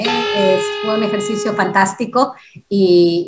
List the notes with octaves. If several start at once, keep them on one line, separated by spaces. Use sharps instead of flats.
G#4 A5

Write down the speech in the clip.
¿eh? es, fue un ejercicio fantástico y,